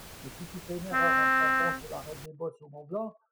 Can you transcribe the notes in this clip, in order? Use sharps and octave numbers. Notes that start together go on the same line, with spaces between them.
C4